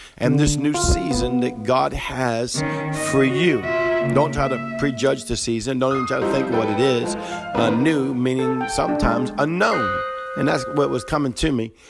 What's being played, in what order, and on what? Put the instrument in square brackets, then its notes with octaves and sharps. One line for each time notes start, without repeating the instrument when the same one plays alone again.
[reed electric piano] D3
F4
B3
[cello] D#3 C#4
D#5
F#4
F4 E5
C#3 A#3
E5
[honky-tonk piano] D#6 C7
F3 G3 C4 D#4 E4
A4 B4 G5
F3 G#3
F5
D#3 B3 C4 D4 A#4 B4
[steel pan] A4
G5
D4
G#3
[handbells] C5 D#6 F#6 A#6 C7